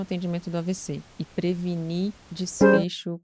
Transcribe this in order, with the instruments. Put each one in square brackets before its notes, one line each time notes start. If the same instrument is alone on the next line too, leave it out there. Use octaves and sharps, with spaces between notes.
[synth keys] G3 [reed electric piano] C#4 G#4 [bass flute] C5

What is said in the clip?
atendimento do AVC e prevenir desfecho